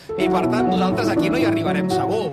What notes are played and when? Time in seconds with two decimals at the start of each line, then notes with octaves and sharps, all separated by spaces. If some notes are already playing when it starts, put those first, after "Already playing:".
0.09 A4
0.18 F#3 E4
0.26 F#4
0.42 B2 E4
0.59 F#4
0.67 F#3
0.75 A4
0.92 A2 E4
1.04 E4
1.16 E3 D4
1.29 E4
1.41 A2
1.66 F#3
1.90 A2 F#4